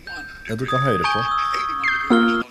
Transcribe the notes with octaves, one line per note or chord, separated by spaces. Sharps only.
G6
D#6 G#6
G#5 C#6 G6 G7
D#6 E6
G6 C7
A#3 F4 E6 F6 G7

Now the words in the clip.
Ja, du kan høre på.